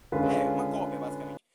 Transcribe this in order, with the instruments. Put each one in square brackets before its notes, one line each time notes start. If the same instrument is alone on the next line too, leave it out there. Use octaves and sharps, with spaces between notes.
[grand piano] D3 G#3 C#4 F4 B4